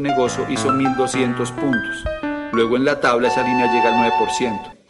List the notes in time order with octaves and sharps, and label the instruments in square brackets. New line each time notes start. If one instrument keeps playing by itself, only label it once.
[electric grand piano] F5
A1
A2
E6
G5
B2
E4
G6
D#5
D4
C#6
[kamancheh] F#4 A5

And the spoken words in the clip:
negocio hizo 1.200 puntos. Luego en la tabla esa línea llega al 9%.